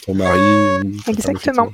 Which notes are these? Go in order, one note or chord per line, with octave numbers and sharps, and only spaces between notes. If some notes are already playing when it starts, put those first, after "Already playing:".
C#5